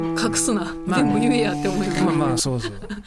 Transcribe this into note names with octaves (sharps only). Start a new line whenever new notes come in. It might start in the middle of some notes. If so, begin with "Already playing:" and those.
Already playing: E3
D3
D3
E3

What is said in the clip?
ん隠すな、まあね。全部言えやって思うよ、まあまあそうそう。